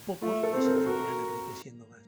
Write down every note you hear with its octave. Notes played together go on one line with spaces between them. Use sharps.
A3 F4
A4
C4 C5
A#4
A4
F#4 A#4